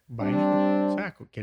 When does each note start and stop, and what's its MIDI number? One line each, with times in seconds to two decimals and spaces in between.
0.21 1.00 55
0.21 1.00 60
0.21 1.00 62